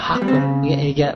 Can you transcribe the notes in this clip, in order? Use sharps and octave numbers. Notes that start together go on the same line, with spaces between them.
B3
G3
C4
C#3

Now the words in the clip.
haq huquqqa ega